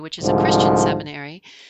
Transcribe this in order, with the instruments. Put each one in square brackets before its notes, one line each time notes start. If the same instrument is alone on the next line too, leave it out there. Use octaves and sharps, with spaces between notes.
[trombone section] C2 G#2 D3 F3